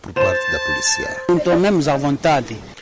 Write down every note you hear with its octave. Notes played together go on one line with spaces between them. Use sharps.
C5 A5 A6 E7